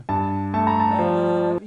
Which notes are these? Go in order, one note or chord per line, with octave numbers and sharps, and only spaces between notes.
G2 A5
A3 A5
A#5
A5
F3